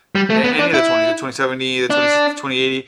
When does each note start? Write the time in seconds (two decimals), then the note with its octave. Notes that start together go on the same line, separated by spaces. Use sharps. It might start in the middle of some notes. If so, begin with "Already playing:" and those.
0.15 G3
0.30 A3
0.44 B3
0.59 D4
0.74 E4
1.90 D4